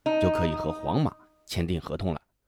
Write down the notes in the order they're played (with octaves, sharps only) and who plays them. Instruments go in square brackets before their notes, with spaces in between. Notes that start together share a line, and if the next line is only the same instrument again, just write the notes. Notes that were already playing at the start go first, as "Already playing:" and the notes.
[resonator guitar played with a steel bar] D#4